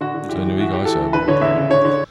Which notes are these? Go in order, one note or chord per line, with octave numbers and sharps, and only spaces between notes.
D3 F#4
D3
E3 G4
E3
E3 F#4
E3 G4
E3 A4
E3
D3 B4
D3 C#5
E2 E5
C#3
D3 C#5
D3